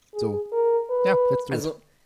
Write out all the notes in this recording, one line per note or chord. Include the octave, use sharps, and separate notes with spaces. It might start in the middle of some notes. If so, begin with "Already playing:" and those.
G#4
A#4
B4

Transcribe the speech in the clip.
So. Ja, let's do it. Also,